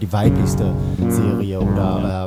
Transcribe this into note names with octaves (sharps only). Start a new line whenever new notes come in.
F#1 B1 F#2 C#3
F#2 A#2
A#1 G2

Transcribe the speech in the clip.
die weiblichste Serie oder, Ja.